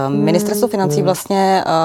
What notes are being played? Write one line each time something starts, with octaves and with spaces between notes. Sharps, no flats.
G#3
D3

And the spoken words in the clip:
Ministerstvo financí vlastně